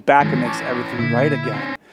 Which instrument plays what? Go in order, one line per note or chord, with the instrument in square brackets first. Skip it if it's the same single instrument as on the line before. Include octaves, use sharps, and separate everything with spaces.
[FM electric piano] D#3 G#3 A3 [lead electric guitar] F3 C#4
[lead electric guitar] E3 C#4 [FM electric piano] A5 C#6 D6
[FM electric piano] A#2 D3 [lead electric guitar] E4
[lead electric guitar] C4 C#4